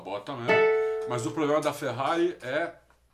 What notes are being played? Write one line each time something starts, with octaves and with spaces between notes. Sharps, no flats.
A4 E5 F#5